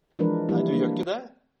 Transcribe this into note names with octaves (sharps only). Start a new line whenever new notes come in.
E3 F3 G#3 D4 A#4 B4
E3 F3 G3 A#3 E4
A#3 D4